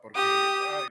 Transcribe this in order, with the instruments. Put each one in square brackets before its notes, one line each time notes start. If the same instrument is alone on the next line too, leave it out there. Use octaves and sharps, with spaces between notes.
[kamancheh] G4 [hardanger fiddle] D#6